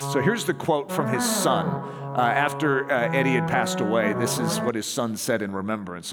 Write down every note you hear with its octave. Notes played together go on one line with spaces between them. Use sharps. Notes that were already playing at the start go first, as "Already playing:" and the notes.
Already playing: C#3
F#3
A3
B3
A3
F#3
E3
C#3
C#3
E3
F#3
A3
B2
C#3
E3
A3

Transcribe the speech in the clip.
So here's the quote from his son. Uh, after uh, Eddie had passed away, this is what his son said in remembrance.